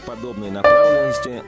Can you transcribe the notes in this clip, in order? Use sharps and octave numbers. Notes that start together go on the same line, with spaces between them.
D5